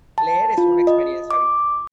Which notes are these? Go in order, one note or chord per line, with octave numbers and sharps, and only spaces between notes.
A5
F4
D#5
D6